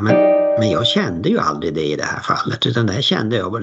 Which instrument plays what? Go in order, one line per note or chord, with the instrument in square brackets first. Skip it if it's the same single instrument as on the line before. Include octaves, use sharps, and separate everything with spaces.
[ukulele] D#4 G4 D5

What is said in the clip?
Men, men jag kände ju aldrig det i det här fallet utan det här kände jag,